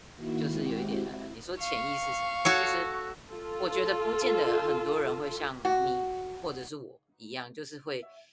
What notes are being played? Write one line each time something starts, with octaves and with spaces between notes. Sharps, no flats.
D#3 A#3 E4 F#4
G#3 C4 E4 F#4 G4
E4
F5 C#6
F#4 A4 C#5
F4 A4
F#4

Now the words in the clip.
就是有一点那个，你说潜意识什么？其实我觉得不见得很多人会像你或者是我一样，就是会